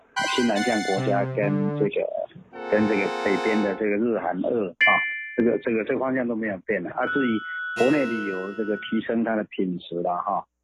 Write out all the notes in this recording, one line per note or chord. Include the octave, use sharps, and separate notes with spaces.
G5 B5 C6 F#6 G6
F#5 A6 C7
C3
D3
A#3 C4 F4 G#4 A4 F#5
A6 C7 D7 F#7
E6 F#6
F4 A#4 E5